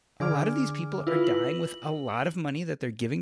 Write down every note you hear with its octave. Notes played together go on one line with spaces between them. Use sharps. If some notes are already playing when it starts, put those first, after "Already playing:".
D3 G#4 D6 F6
E4 F4 B4
F#7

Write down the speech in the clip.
a lot of these people are dying with a lot of money that they're giving